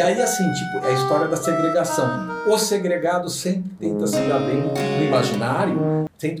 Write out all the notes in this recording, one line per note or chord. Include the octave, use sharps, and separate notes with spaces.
F#5
G4
E5
D#4
A#4
G#2
C#3 C4 D#4
G#3 F4 F#4
B2
D#3